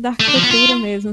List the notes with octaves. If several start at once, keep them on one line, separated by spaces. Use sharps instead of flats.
A3
D4
F3
B3
F4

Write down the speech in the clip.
da arquitetura mesmo.